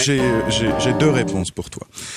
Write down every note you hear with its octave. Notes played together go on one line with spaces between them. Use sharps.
C2 C3 G#3 C#5 A#5
G#2 D#3 F3 D4 G4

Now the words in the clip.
J'ai, euh, j'ai, deux réponses pour toi.